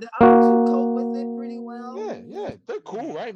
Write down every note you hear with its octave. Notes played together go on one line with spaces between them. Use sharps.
A#3 F#4